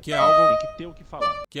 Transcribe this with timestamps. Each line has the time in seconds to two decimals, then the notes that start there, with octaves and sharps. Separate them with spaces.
0.12 E5
0.19 D#5
1.21 D5